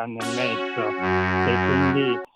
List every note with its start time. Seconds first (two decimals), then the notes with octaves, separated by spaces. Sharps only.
0.20 C#4 F#4
1.00 F#2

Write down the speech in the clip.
anni e mezzo e quindi